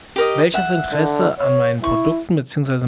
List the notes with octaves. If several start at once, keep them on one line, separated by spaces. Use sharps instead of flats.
G4 A#4 D#5
E5 F#5
D3
C#5
E4 C#6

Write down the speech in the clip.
Welches Interesse an meinen Produkten bzw.